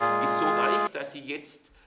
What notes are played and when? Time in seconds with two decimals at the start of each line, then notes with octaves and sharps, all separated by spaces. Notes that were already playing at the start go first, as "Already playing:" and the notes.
Already playing: A#2 F4 G#4
0.09 G#3
0.44 G#3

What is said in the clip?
ist so reich, dass sie jetzt